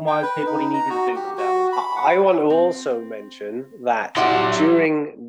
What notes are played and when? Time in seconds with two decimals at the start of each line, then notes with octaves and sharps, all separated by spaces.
0.07 G5
0.23 B4
0.47 D#4
0.74 A#5
0.90 F#4
1.16 G4
1.37 F#4
1.73 B5
1.96 F#5
2.50 C4
4.17 F#3 E4 G4 D5 E5 F#5 C6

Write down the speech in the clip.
Myers did what he needed to do for the Devils. I want to also mention that during